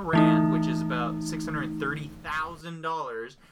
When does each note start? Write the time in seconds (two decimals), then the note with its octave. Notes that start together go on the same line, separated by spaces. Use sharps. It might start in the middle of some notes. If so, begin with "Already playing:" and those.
0.13 E3 A3 D#4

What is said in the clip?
rand, which is about $630,000,